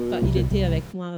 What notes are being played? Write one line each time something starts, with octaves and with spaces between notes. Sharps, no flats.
C2 C3 G3
C2 C3 G3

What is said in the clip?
Il était avec moi.